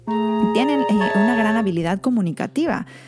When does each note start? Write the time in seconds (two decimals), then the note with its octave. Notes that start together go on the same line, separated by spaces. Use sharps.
0.07 A3 G#4 A#5
0.57 D5
1.00 C#5 E5 A5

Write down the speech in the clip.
tienen eh, una gran habilidad comunicativa,